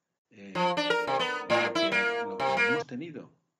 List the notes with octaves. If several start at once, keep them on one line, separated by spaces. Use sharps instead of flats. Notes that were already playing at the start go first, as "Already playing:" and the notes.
F3
D4
A#4
C3
B3
A2
E4
A#3
C3
A#3